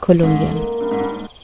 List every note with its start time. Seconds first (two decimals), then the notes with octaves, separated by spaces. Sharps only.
0.23 G#2 A3
0.52 A#3
0.80 G2
0.91 G#2
1.00 G2